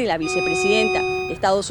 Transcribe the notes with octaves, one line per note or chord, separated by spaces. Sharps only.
F#4 D#6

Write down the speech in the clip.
y la vicepresidenta de Estados